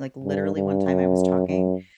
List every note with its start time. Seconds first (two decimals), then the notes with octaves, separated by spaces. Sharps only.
0.24 G2
0.55 G2
0.86 F#2
1.48 F#2